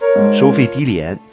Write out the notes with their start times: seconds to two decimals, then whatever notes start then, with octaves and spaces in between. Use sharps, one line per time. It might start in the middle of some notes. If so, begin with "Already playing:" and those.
Already playing: A#4 C#5
0.16 G#2
0.42 F4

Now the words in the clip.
收费低廉。